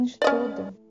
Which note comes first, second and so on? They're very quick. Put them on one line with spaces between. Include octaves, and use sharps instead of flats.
D5 D#5 C#4